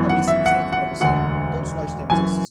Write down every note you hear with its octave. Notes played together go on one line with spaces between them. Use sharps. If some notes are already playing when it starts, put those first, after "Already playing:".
Already playing: G#1 F#2 E3 B3
F#5
E5
F#5
F#5
E1 D2 D3 F#5
F#1 F#2 E3 G#5